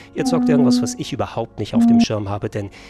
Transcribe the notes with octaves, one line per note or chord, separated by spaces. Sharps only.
C4
B3
A#3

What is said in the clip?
ihr zockt irgendwas, was ich überhaupt nicht auf dem Schirm habe, denn